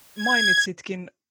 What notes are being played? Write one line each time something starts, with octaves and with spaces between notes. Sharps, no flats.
G#6